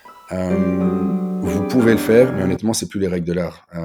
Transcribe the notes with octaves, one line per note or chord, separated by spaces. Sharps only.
B5 E6
G3 C#4 F4 G4 C5 D5
F#3 D4 A4 D#6
C4 D4 G4 G#4 D5 B5
E2 D4 D#4 C#5 F6
F2 C3 G4 D5 G#5 E6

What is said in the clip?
Euh, vous pouvez le faire, mais honnêtement, c'est plus les règles de l'art.